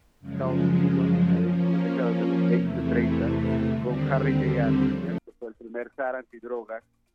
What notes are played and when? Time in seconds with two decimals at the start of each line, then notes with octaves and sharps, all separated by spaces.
0.20 F#2 C#3 F3 G#3
1.36 F3 A#3 C#4
2.53 E2 C3 E3 A3
3.70 D#2 D3 G3 C4
4.87 C#3 F3 A3